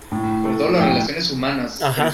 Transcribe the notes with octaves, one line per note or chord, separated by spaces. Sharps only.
A2
A3
A2 G5